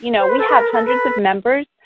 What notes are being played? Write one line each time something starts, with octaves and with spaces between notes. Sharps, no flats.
C5
B4
A4
B4
A#4
A4
B4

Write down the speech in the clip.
you know we have hundreds of members.